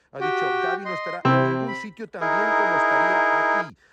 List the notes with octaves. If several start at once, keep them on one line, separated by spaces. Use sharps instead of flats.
F#4 G4 G5
D#5 C6
C3 C4 E4
B5
D#4 E4 G#4 A#4